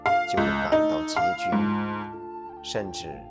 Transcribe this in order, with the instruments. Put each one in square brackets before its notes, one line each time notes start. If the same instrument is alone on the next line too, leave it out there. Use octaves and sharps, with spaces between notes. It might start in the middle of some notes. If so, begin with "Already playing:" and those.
[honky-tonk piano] F5
C#2
D#4
F5
G#2